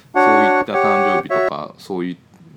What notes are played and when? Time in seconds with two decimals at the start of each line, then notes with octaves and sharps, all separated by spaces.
0.15 D4 F#4 C#5 F#5
0.73 G4 C#5 F#5
1.30 F#4 C#5 E5